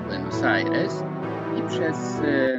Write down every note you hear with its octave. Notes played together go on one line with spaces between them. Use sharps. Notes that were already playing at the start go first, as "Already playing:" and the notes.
Already playing: E2 B2 F#3 A3
A2 E3 B3 E4
C3 D#3 F#3
A2 E3 G3 D#4
B2 G3 B3 F#4
E2 B2 A3 E4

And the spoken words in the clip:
Buenos Aires i przez